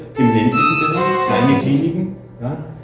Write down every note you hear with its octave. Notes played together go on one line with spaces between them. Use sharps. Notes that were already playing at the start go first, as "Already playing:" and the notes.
A4
D#6 E6
F#4 C5
B3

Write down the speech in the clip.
im ländlichen Bereich, kleine Kliniken, ja,